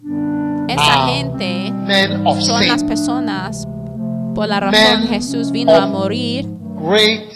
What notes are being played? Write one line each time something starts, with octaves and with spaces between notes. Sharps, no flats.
F#2 D3 G3 B3 D4
D2 C3 E3
B2 G3 C4
G#2 E3 G3
A2 F3 A3 D4
D2 C3 E3 G#3
C3 F3 A3
C#2 C#3 E3 G#3 B3
C3 F3 G#3 C#4
G#2 F3 G#3
G2 D#3 F#3 A3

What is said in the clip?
esa are gente Men of son sin, las personas por la razón Jesús vino a morir, great.